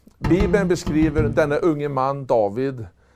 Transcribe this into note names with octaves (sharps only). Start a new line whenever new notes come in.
D3
F3
F3
D3
A#2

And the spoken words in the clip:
Bibeln beskriver denna unge man David,